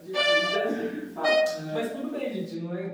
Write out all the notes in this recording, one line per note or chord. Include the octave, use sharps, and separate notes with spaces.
D5
D#5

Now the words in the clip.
Tipo, já sei o que fala. Mas tudo bem, gente, não é.